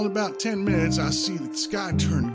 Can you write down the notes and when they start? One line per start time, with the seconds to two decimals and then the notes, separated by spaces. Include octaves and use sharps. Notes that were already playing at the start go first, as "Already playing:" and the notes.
Already playing: G4
0.67 D2 C3 G3 D#4
1.92 F2 D3 G3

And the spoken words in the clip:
in about 10 minutes, I see the sky turn